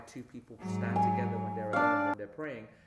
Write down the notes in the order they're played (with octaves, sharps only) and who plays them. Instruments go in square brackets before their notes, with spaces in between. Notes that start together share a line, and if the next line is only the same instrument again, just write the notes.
[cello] G#2 F#3
[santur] G#5
[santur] D4 F5 [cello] D5